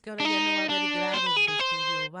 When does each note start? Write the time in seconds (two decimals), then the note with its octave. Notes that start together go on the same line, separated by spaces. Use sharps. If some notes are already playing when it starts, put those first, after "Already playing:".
0.20 D4
0.25 D#4
0.69 D4
1.14 C5
1.27 B4
1.37 G#4
1.48 G#4
1.60 C5